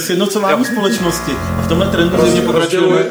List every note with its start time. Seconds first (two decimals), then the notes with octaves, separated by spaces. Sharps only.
0.64 G#6 A#6
0.97 A#1
1.31 F1
2.11 F#3 A#3 D#5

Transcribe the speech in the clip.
sjednocování společnosti. A v tomhle trendu zjevně Rozděluj pokračujeme.